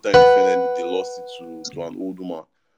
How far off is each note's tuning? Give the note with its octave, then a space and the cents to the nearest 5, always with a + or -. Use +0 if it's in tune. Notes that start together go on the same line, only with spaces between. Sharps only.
B4 +0 F#5 +10